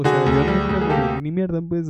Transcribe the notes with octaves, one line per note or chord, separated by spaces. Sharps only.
D3 F#4 G#4
D2
G3
D2
G#4
A#3 G4 A4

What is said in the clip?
O sea, yo nunca me aprendí ni mierda, pues.